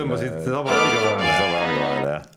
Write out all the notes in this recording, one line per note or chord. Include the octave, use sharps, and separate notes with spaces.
A3 B3 D6 F6
D5 F5 G#5
B3 D#4